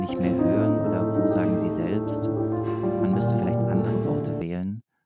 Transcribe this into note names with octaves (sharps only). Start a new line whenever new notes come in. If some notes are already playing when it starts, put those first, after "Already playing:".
Already playing: F4
C4
A2
D#4
A3
D#4
A3
A2
D#4
G4
A3
A3
A2
A3
D4
A2
G4
F4
F4
G3
F4
A#2
A#2
G3
A#2
A3
A3
D3
D3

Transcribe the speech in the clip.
nicht mehr hören oder wo sagen Sie selbst, man müsste vielleicht andere Worte wählen,